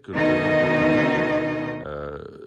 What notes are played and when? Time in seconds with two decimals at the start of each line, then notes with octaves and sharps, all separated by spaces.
0.15 D2 B2 D#3 D#4 D#5